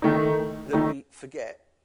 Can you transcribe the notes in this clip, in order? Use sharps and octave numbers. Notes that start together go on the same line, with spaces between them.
D#3 A3 D#4
D#3 A3 D#4